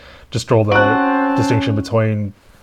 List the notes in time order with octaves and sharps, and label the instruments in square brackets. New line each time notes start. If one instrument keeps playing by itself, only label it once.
[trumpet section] C4 A5 [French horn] C#4 [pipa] F#4 [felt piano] F#6 D7